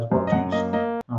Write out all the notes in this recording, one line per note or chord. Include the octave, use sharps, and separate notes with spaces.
F#2
D#5
F#2 F#5
A#3 D#5
A#3 D#5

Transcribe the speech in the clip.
as blockchains uh,